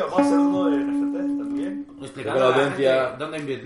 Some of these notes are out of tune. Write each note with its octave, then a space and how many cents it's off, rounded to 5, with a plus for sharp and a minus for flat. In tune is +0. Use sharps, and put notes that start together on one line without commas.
C#4 +45